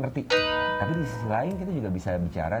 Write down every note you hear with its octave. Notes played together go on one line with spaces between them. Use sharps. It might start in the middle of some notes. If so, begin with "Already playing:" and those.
D#4 B4